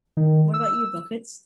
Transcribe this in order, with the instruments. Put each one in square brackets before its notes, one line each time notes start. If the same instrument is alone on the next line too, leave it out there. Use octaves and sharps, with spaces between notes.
[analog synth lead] D#3
E6